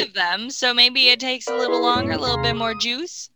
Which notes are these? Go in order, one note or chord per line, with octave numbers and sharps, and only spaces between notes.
A#4 D5 F5 F#5 B5
E4 G#4 B4 C6
F#2 A2 G#3 B3 E4 C#5
D#2 C3 G#4 F5 A#5 C6
D#6